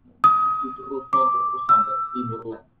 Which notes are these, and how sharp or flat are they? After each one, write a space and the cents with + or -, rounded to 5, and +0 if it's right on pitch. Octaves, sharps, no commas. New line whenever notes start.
D#6 +25
D6 +0
E6 +15